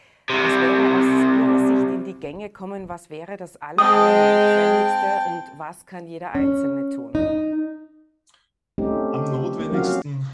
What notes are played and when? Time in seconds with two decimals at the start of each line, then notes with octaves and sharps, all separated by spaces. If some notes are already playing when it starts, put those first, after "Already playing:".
0.30 C2 C3
3.78 G#3 C4 G5 A5 D#6
6.35 C#4
7.15 D#4
8.78 A3 C4 C#4 D#4 G4
9.32 G4
9.59 A#3
9.71 F3 F#3 C4 C#4 F#4 F5